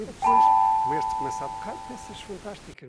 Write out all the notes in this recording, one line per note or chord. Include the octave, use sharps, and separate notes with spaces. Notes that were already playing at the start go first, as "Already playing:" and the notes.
G5 A5 B5